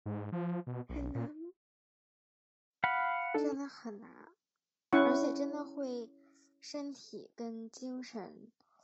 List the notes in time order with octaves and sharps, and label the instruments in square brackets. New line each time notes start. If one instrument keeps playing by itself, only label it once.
[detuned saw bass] G#2
F3
B2
B1
A#2
[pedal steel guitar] F5 F#5 B5
[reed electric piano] D4 D#4 A4
[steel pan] C#4 E4 F#5 C#6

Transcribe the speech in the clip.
很难吗？真的很难，而且真的会身体跟精神